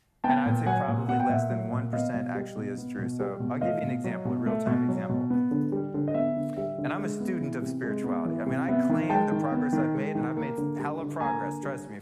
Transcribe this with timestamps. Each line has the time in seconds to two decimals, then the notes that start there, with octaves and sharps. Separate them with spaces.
0.24 B3 G5 A5
0.46 A#2
0.66 F#3 F#5 G#5
0.88 A#2
1.08 B3 F#5
1.20 G5
1.29 A#2 E5 F#5
1.50 F#3
1.71 A#2
1.93 B3 D#5 F5
2.14 B2
2.35 G3
2.57 B2
2.78 B3
2.99 B2
3.20 G3
3.40 B2
3.61 A3 D#5 F5
3.83 B2
4.04 F#3
4.25 B2
4.46 A3
4.67 B2
4.89 F#3
5.09 B2
5.30 B3
5.51 D3
5.72 G3
5.94 D3
6.08 D#5
6.14 B3 E5
6.36 D3
6.56 G3 E5
6.78 D3
6.99 G#3
7.20 B3
7.41 E3
7.62 C3
7.83 G#3
8.04 B3
8.25 E3
8.46 C3
8.67 B3 E5
8.89 D#3
9.10 G#3 G5 A5
9.32 D#3
9.52 B3
9.73 D#3
9.94 G#3
10.15 D#3
10.37 A#3
10.58 D3
10.79 G3
11.00 D3
11.20 A#3 G#5 A#5
11.42 D3
11.63 G3